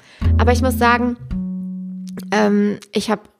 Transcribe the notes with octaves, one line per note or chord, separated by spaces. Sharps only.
E2 A3
F#3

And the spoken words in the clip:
Aber ich muss sagen, ähm, ich habe